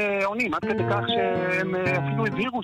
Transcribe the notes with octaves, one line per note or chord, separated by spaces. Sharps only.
A3
A#2
A#3
E3
C#3
C4